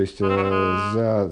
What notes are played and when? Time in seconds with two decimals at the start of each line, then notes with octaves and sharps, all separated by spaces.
0.22 G#3
0.29 C4
0.36 F#3
0.44 C4
0.51 G#3